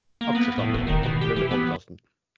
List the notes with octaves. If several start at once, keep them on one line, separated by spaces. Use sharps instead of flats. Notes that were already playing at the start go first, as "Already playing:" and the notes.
A#3
B3
A2
D#1
D#3
B2
G4
E3
B3